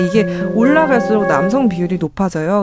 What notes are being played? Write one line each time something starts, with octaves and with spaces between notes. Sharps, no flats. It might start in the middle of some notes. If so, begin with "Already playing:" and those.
Already playing: C#5
F3
G3
C#5
C4 C5
G3 C#5
G3 C#5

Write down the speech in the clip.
이게 올라갈수록 갈수록 남성 비율이 높아져요.